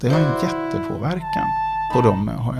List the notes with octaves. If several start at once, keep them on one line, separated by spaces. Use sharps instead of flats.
D#4 E4 F#4 C5 D5
A5
D#4 A5 B5